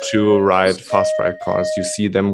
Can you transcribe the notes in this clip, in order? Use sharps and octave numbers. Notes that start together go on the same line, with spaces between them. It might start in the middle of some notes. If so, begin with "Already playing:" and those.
Already playing: C#5
D#5
F5
D#5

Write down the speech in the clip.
two right, fast right corners, you see them